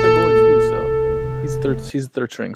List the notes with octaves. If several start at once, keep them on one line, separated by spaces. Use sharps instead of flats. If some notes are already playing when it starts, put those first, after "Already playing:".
Already playing: A#2 A4
A3
C2
C3
A3